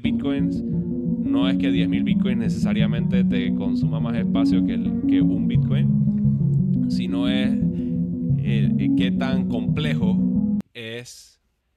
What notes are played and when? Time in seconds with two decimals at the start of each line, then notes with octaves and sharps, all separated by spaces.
0.05 A#3
0.23 C#4
0.39 F3
0.56 A#3
0.73 F3
0.91 B3
1.08 A#3
1.26 C#4
1.42 F#3
1.60 C#4
1.77 F3
1.94 G#3
2.11 F#3
2.29 A#3
2.46 F3
2.63 G#3
2.79 D#3
2.98 F#3
3.14 F#3
3.31 B3
3.48 F#3
3.66 B3
3.83 D#3
4.01 A#3
4.18 F#3
4.35 C#4
4.52 F#3
4.68 A#3
4.86 A#3
5.03 C#4
5.21 F3
5.38 A#3
5.54 C#3
5.72 G#3
5.89 D#3
6.07 G#3
6.24 C#3
6.40 F3
6.59 F#3
6.76 B3
6.92 F#3
7.09 C#4
7.27 G#3
7.45 B3
7.62 F3
7.79 B3
7.96 F3
8.13 B3
8.29 C#3
8.47 G#3
8.65 A#3
8.81 C#4
8.99 F#3
9.17 B3
9.33 F#3
9.50 B3
9.68 D#3
9.84 A#3
10.02 F#3
10.18 B3
10.36 G#3